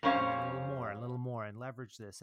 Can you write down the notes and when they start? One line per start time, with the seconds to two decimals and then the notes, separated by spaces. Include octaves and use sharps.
0.03 F2 G3 C#4 C5 F5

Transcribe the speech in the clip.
And then a little more a little more and leverage this.